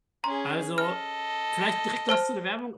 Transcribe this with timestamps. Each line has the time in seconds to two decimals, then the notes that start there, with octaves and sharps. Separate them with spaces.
0.24 C#4 G#4 A#5 C6
0.78 A4 D#5 F6
2.09 C5 A5 F6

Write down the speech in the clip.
Also Vielleicht direkt was zu der Werbung.